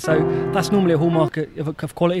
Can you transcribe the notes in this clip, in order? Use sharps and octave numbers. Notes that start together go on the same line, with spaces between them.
F#4
C#2 C3 E3 F4 G4
F4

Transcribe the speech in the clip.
So that's normally a hallmark of, of quality.